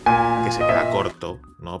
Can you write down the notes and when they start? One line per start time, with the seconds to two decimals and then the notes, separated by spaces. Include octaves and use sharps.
0.06 A#2 G#5
0.37 A#2
0.61 D#5
0.69 A#2 E5